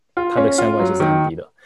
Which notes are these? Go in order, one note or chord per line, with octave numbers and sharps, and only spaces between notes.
F4
C#4
F4
F#3
D#3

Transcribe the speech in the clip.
它的相关性是很低的。